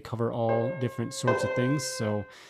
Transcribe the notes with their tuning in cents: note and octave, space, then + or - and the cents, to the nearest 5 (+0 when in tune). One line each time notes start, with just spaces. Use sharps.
C5 +40
C5 -25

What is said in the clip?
cover all different sorts of things. So,